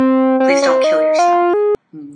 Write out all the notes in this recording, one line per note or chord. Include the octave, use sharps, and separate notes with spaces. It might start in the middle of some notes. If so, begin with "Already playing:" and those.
Already playing: C4
C4
C#4
C#4
C4
D#4
F4
G#4